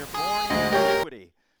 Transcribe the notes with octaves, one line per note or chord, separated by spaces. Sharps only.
G#4
D2 G#3 D#5
G4 A#4 C#5